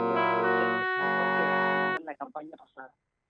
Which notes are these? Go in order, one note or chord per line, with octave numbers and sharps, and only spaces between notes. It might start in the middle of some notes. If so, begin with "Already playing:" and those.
Already playing: A#2 F#3 A#3
E4
F#4
C#3 F#3 A#3